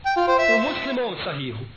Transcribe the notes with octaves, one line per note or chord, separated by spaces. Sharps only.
G5
F4
C5
E5